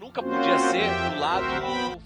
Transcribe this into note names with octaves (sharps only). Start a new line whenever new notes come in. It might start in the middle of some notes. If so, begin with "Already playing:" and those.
A#3 C4 C#4 F4 F#4 C5
F2 F3 G4 E5 G5
D2 C4 F#4 A#4 C5 E5
B3 G5 B5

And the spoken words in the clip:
nunca podia ser do lado